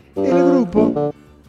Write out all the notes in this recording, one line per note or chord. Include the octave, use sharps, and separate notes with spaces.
G2
F3
A#1
D3